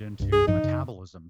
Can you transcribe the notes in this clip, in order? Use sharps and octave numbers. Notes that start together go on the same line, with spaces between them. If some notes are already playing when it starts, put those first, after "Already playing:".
C2 G2
G#4
A1 G2 F3 D#4
F#2 C#3